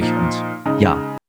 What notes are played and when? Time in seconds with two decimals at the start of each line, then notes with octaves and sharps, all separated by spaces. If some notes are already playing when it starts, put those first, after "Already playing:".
Already playing: A#2 F3 A#3 D#4
0.65 C#3 G#3 D#4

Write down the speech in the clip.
ich. Und ja,